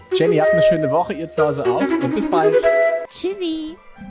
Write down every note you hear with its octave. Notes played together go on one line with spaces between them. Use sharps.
F#4
G#4
D#5
A#4
F#4
C#4
E4
C#4
D#4
D#4
F#4
G#4
B4
E5